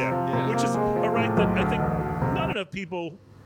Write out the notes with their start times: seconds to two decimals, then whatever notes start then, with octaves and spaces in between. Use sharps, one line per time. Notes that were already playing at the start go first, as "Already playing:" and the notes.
Already playing: C3
0.11 F3
0.33 C3
0.54 A#3
0.74 G#3
0.96 F3
1.16 A2
1.37 B1
1.59 D2
1.79 E1
2.00 E1
2.22 C3